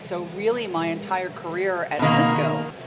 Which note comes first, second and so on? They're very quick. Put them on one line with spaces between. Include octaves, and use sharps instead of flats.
B2 D#3 A#3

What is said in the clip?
So really, my entire career at Cisco